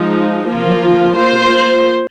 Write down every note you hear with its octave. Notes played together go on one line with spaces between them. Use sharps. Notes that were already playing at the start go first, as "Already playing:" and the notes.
Already playing: F3 G#3 D#4
F3 A#3 F4
A#3 F4 C5